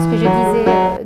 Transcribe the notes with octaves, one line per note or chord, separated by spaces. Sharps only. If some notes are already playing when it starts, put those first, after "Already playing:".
Already playing: E3
F#3
G#3
F#3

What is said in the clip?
ce que je disais euh,